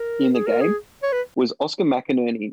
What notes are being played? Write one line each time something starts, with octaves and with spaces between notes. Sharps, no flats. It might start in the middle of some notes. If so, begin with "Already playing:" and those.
Already playing: A#4
G#4
A#4
G#4
C#5
B4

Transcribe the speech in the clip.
in the game was Oscar McInerney.